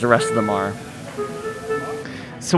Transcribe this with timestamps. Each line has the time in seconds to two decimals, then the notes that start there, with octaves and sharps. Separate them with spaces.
0.19 A4
1.18 G#4
1.43 A4
1.69 A4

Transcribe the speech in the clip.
the rest of them are. so